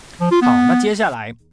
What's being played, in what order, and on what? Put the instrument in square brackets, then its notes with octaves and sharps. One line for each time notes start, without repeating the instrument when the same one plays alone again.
[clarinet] F3
F4
B3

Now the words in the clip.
好，那接下来。